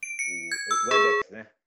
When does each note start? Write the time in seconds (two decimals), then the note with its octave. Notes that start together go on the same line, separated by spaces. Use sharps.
0.03 D7
0.19 C#7
0.52 G#6
0.71 E6
0.91 G#4